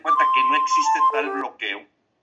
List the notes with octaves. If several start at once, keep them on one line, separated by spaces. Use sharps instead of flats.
D6
C6
C6
A5
C6
A4
G4